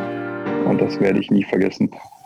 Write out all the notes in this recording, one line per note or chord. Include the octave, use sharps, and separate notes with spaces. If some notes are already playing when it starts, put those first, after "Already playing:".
Already playing: A#2 G3 D4 F4
D3 G3 A#3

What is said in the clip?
Und das werde ich nie vergessen,